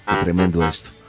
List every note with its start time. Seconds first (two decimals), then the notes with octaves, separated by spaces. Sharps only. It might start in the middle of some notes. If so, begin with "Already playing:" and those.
0.08 G#2
0.14 G2
0.37 G2
0.60 G#2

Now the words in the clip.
qué tremendo esto.